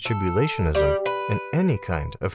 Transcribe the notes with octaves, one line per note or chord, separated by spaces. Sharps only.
A4
G3
B4